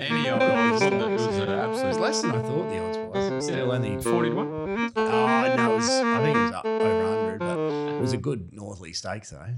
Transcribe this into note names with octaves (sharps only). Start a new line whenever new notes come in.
A#3
C4
C4
A#3
A3
G3
G3
A3
G3
A3
G3
G3
A3
C4
A3
A#3
A3
A3
G3
C3
D3
C3
A#2
D3
D#3
G3
A#3
A3
A3
A#3
C4
A#3
A3
A#3
C4
A#3
A3
A#3
A3
A3
F3
D#3
D3
C3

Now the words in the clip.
Any old odds. One that- It was yeah. an It absolute. was less than I thought the odds was. It was still Yeah. only 40 to 1? Was that? Oh no, it was. I think it was up over hundred, but it was a good Northerly Stakes though.